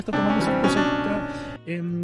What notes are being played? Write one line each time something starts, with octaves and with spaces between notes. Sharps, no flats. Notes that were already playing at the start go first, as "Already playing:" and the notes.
C3 D4
C#4
E3 G3
C4
B2 C#4
D4